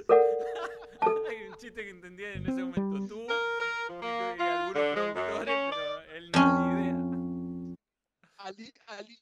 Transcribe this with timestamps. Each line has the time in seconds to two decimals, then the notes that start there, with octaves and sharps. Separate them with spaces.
0.09 A4 A#4 D5 F#5
1.02 A4 A5
2.35 G1
2.48 C4
2.77 G3
3.29 A#4
3.60 A#4
3.89 F3
4.01 A#3
4.39 F4
4.75 D3
4.95 G#3
5.14 F#2
5.47 C#4
5.71 D5
6.34 F2 C#4